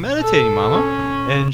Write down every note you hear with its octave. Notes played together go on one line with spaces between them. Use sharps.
A4
C#4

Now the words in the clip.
meditating mama and